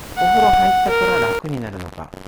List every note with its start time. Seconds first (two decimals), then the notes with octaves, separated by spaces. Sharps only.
0.17 F#5
0.89 A#4